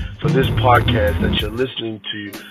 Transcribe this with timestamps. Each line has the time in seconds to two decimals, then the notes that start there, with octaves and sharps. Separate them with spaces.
0.24 D3 F3
0.41 C#2 G#2 D3
0.53 D1 A2
0.84 E2 A#2 A#3 B3
0.99 E2
1.20 B1 F2 G#3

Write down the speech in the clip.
for this podcast that you're listening to,